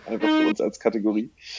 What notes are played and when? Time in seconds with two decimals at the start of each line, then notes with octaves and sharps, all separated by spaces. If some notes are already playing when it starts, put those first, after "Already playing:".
0.22 D#4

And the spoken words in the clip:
einfach für uns als Kategorie.